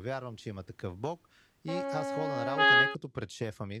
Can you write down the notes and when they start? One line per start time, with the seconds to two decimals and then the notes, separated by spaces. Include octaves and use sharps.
1.69 C#4
2.58 G#4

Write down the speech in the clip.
Вярвам, че има такъв Бог и аз хода на работа не като пред шефа ми.